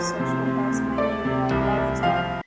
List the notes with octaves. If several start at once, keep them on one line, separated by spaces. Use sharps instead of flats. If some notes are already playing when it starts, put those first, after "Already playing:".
Already playing: A1 F3 C5
C3
C4
D2
A3 D5
C3
C2
C2
F3 F5